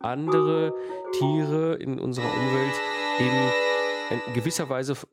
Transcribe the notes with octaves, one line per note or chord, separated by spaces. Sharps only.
C#4
F#4 C5 G#5 B5 D6 D#6
E4 A#4 B4 D#5
E4 C#5
F#4 G#4 C5
F4 G4 E5 G5 A#5
D4 G#4 B4 E6 A#6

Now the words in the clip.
andere Tiere in unserer Umwelt eben in gewisser Weise